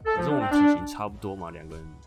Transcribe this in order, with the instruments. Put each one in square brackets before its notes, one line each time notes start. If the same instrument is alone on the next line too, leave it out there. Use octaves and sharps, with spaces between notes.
[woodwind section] A4
F3
D4
C4
D4